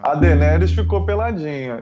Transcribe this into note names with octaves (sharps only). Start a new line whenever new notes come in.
E2 C#4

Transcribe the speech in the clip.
A Daenerys ficou peladinha.